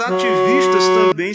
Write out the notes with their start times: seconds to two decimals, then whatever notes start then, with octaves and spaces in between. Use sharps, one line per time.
0.08 F#3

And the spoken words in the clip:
ativistas também